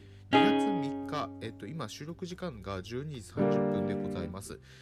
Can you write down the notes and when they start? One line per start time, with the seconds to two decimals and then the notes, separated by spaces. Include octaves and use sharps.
0.33 C#4 D#4 G#4
3.37 D3 G3 A#3